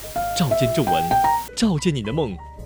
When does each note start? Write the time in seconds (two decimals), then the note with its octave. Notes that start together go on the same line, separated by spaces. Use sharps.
0.16 F5
0.51 E5
0.87 G5
1.11 G5
1.24 A#5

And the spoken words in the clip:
照见皱纹。照见你的梦，